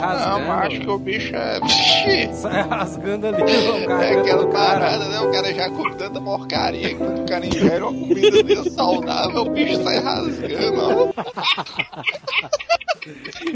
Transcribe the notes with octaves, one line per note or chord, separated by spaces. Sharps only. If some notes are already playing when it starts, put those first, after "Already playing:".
Already playing: E2 D#3 E5 G5
E2
C3
E2
D#3 A5
G5
F#5
E5 G5
E2
D#3
D#3
D#5
F#2 A4 C5
F#2 B4
C5
G4 B4
B4
D#3 F#4 A4
D#3
F#2 G4 B4
F#2
C3
E2
E3 C4 E4
E2
C3
E2
E3 B3 D#4
E2
C4
D#4
E4
C3 D#4 F#4
E2
E3 G4
F#4
E4 G4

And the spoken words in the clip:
não, rasgando. mas acho que o bicho é. Vixi, Sai rasgando ali o É garganta aquela do cara. parada, né? O cara já come tanta porcaria que quando o cara ingere uma comida dele saudável, o bicho sai rasgando, ó.